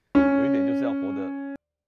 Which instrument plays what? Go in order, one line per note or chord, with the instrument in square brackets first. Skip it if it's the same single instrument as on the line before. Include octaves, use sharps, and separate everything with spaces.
[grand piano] C#4